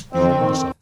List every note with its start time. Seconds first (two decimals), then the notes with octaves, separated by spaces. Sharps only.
0.13 F2 C4
0.37 D#3